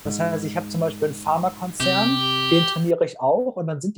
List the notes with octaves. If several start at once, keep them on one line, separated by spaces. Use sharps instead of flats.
G#2
C3 G4